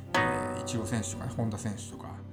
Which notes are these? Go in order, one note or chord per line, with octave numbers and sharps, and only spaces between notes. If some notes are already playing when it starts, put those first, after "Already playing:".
F#3 B3 D#4